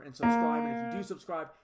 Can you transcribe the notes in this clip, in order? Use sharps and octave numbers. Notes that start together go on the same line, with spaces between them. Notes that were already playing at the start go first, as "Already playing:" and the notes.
A#3